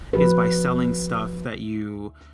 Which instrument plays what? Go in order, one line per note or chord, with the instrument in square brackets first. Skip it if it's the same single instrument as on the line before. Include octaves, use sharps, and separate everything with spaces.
[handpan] F3 F#4 B4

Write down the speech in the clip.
is by selling stuff that you